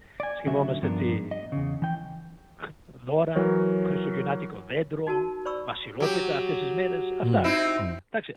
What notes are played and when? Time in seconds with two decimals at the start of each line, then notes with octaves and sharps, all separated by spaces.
0.20 D5 G#5
0.46 D3 F#3 A3 C#4 E5
0.82 G2 F3 B3 D4 A#4
1.31 D#5
1.52 E2 C#3
1.82 E3 G5
3.35 E3 F#3 A#4 C#5
5.07 D#4 F#4 A#4 A5
5.45 C5 D5 B5 C#6 E6
6.00 F#3 G4
7.44 C4 D#4 E4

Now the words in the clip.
Σκεφτόμαστε τη, δώρα, χριστουγεννάτικο δέντρο, βασιλόπιτα αυτές τις μέρες, αυτά. Εντάξει,